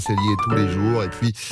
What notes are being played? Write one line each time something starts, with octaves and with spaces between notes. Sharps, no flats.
A5
B5
C6
D6
D3 F#3 E6